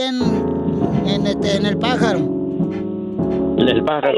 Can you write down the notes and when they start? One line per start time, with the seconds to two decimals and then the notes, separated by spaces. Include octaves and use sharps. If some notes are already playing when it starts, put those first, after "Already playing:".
0.20 E2 C#3 F#3 A3
0.81 C#2 C#3 E3
1.40 F#2 E3 G#3
1.55 A3
1.69 C#4
1.85 D4
1.99 C#2 C#3 F#3 F#4
2.10 E4
2.18 D4
2.28 E4
2.59 G#2 F#3
3.18 D2 C#3 F#3 E4
3.39 C#4
3.58 G#4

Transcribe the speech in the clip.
en, en, este, en El Pájaro? El pájaro.